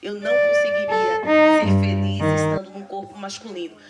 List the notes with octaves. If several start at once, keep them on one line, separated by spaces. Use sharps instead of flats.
D5
A4
D#4
G2
D#3